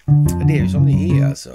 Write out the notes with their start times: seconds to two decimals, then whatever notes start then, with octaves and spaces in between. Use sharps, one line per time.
0.08 D3
0.26 F2 F3
0.42 D3
0.59 F#2
0.76 C#3
0.93 F#2
1.10 C#3